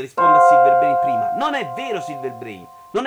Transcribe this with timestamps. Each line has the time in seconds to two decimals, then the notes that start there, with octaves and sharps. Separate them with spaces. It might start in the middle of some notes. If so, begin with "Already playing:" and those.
0.17 C5 F5 F#5